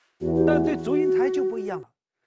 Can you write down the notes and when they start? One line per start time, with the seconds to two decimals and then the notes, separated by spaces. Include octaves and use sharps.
0.21 E2 F#4
0.35 G4
0.50 F#4
0.64 F#4
0.78 F#4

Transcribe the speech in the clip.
但对祝英台就不一样了，